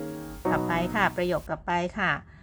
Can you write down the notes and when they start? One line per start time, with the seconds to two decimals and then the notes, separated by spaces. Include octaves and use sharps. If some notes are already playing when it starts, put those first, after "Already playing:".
Already playing: D#3 A#3 C#4 G#4
0.45 B2 F#3 B3 D#4 F#4